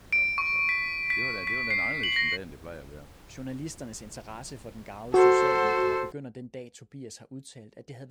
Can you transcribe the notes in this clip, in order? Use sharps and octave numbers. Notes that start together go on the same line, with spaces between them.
D7
C#6
B6
B6
B6
C7
F#7
A#6
F#4 A4 C5